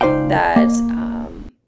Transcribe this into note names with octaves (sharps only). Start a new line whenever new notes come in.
C#2 D#4 C5 D5 F5 G5
A#3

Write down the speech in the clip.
that um,